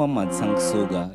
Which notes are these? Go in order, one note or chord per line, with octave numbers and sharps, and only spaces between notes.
F3 C4 C#4